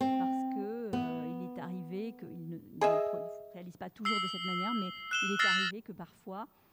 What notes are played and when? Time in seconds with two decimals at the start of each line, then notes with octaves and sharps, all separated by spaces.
0.01 C4
0.93 B3
2.81 G#4 D#5 E5
4.05 E6 C7 G7
5.11 F#6 E7 G7
5.39 E6 F6 A6 A#6 C7 G7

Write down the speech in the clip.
parce qu'il euh, est arrivé qu'il ne, le réalise pas toujours de cette manière, mais il est arrivé que parfois